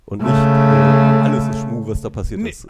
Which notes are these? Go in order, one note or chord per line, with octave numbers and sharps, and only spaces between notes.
C#3 A3